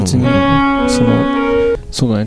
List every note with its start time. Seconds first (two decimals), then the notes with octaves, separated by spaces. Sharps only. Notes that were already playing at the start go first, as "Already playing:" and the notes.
0.23 C#4
0.79 B3
1.07 C#4
1.36 A#4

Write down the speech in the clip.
別にそのそうだね。